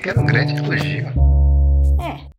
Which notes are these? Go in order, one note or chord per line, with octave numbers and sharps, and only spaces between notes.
B2 D3
C#2